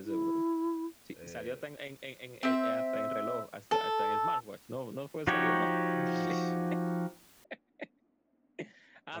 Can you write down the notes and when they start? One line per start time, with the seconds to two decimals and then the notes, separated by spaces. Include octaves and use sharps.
0.05 E4
2.43 C4 E5
3.71 A4
5.27 F3 D#4 F#4 G4 C#5